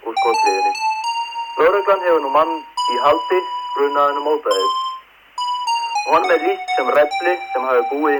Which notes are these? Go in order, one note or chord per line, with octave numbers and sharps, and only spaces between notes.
G5
A5
G#5
A5
A#5
B5
C6
B5
A#5
G#5
F#5
F#5
G5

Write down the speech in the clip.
úr skotriðinni. Löruglan hefur nú mann í haldi grunaðinu mótaðið. Og hann með líst sem repli sem hafi búið